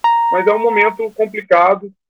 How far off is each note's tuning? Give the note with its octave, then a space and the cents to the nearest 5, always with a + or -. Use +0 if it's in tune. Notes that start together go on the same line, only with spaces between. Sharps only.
A#5 +0